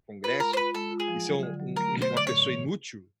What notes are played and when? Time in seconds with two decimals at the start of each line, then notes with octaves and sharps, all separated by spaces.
0.23 F4 B4
0.40 G#3 A#4
0.53 C5
0.57 F4 B4
0.75 G#3 A4
0.91 F4
1.00 G#4
1.08 F3
1.26 F#3
1.43 D3
1.60 F#3
1.76 A3 A#4
1.93 A3
2.02 C5
2.10 D3
2.17 D5
2.27 A2 C#5
2.44 E3